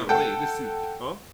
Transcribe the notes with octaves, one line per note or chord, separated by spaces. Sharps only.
A4 F#5 G5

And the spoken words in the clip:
en redig sup. ja.